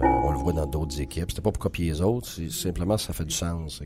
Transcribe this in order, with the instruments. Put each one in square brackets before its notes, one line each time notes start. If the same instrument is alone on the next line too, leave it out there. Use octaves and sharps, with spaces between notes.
[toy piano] C#4 E4 F4 C5 G#5